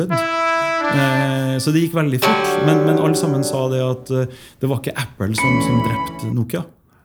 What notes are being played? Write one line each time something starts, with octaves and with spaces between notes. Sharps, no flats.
E4
D4
D3 F#3 G3
D2 E3 C#4 B5 C#7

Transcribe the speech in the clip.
døde. Eh, så det gikk veldig fort. Men, men, alle sammen sa det at eh, det var ikke Apple som, som drepte Nokia.